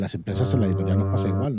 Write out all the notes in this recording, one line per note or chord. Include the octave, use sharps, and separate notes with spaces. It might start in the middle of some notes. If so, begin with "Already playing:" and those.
G2
G2